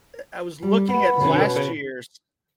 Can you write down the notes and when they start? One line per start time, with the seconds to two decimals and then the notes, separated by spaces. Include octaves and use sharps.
0.63 G3
0.89 B3 B5
1.21 B2 C#4 B4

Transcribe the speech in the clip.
I was looking at last year's.